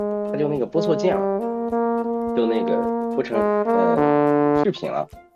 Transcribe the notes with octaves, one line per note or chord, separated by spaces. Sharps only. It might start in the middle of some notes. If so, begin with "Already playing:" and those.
Already playing: G#3
G#3
G3
A#3
A#3
A#3
G#3
A#3
D3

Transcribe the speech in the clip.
他就那个拨错键了，就那个拨成呃视频了，